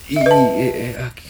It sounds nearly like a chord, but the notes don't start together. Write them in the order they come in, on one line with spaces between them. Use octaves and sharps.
E5 D#5 B4 A5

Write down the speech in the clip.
Y. Eh, eh, ah,